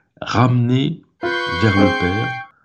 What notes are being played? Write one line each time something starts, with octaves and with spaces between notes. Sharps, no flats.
F4 B4 C#6 G6 C7
C4 G#4 C5 G5